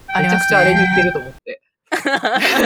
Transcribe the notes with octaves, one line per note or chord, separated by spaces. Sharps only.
G5